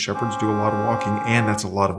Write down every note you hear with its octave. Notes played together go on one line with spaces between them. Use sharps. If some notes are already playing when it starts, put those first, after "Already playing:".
C4 C#4 C5 D6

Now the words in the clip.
shepherds do a lot of walking, and that's a lot of